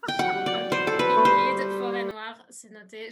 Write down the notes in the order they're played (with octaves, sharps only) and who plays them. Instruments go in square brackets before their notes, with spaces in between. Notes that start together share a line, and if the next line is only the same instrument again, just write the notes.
[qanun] G5
[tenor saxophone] F#3 [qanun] F#5
[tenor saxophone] G3
[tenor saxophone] F#3 [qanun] D5
[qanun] C5
A4
B4
[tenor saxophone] A3
[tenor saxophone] G3 [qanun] C5